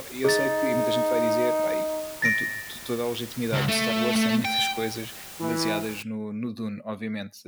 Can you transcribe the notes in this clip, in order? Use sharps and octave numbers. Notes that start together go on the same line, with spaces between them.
D#4 G#4 A6
A6 A#6 D7
C#2
A3
A3
G5
E3